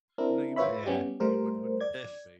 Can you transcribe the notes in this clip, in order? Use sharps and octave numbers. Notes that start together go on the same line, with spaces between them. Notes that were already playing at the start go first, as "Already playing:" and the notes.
C4 D4 E4 A#4
F4 B4 C#5 E5 B5
G3 B3 C#4 G4
G3 A3 A#4 C5
D5 G#6